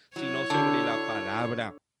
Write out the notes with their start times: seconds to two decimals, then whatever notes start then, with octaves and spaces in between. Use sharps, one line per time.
0.16 F#3 E4 C#5
0.50 D3 F#4 A5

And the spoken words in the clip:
sino sobre la palabra.